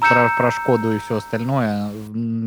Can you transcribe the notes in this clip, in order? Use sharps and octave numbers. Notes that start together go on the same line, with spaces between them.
A#5 E6 G6 C#7 E7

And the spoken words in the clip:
про, про Шкоду и все остальное.